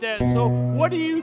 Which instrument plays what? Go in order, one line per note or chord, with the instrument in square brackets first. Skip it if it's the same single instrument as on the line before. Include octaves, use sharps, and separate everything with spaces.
[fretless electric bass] B2